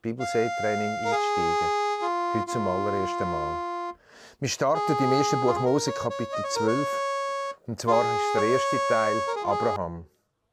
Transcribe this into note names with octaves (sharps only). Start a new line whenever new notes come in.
F5
A#4
G#4
F4
F4
G#4
F4
G#4
A#4
C#5
C#5
D#5
C#5
A#4
C#5
F4
G#4
C#5
A#4
G#4
F4
G#4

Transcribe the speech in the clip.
Bibelsee-Training einzusteigen. Heute zum allerersten Mal. Wir starten im ersten Buch Mose, Kapitel 12. Und zwar ist der erste Teil Abraham.